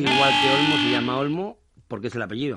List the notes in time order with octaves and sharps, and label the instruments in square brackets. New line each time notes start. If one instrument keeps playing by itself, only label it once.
[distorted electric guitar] D4 G#5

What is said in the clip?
Igual que Olmo se llama Olmo porque es el apellido.